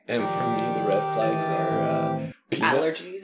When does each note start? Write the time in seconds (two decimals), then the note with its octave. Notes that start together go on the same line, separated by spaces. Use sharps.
0.19 D#3 F3 G4 A#4 D5
1.22 E3 A5 D#6
1.71 A2 C4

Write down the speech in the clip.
And for me, the red flags are uh, peanut Allergies.